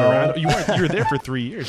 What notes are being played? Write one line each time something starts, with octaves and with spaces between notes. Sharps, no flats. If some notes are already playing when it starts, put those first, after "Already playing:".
Already playing: D#5
F#5
A5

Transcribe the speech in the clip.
it around? You weren't. You were there for three years.